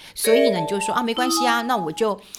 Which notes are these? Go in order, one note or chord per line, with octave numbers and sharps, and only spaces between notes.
G#4 A#4 C#5 D5 E5
A5
E4 D#6
G#5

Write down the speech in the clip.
所以呢，你就说啊，没关系啊，那我就